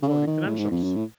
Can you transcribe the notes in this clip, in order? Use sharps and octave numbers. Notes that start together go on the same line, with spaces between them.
C#3
D3
D#3
A2
G#2
F2
F#2
A2